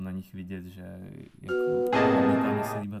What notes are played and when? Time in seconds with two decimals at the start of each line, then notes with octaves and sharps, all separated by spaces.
1.49 B3 F#4 F6
1.92 A2 C3 A#3 C4 G#4 D#5 A5